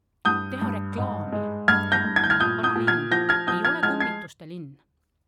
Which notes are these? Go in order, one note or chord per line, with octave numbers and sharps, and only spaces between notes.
G2 D#6 G6
G2
G#2
G#3
G2 F6 G#6
G6 A#6
G2
G#6
G6
F6 G#6
A#2 D#6 G6
D#6 G6
A#2
F6 G#6
F3 G6 A#6
F6 G#6
F3 D#6 G6
F6 G#6
G#3 F6 G#6
G#6 C7